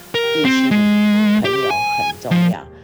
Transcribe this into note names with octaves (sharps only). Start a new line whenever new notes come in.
A#4
C4
G#3
G4
G#5
F3